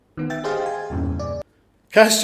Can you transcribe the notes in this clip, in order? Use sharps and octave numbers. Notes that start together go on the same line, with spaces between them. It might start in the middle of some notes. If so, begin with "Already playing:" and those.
D#3 B3
E5 G5 A6
G4 G#4 C5 D#5 F5 G5
G#5
E2 G2 A#2 C#3 E3
D5